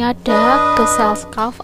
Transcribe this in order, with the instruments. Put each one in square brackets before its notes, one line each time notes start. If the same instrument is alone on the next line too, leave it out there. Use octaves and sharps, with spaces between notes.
[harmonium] D4 B4 D#5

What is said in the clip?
ada Gesellschaft